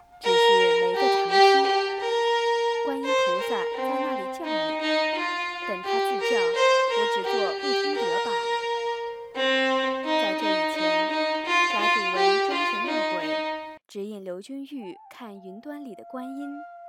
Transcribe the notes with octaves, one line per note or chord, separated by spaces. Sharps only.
A#4
G4
G4
G4
A#4
C5
A#4
C4
D#4
D#4
F4
G4
A#4
C5
A#4
G4
G4
A#4
C4
D#4
D#4
D#4
D#4
F4
F4
G4
F4
D#4
D#4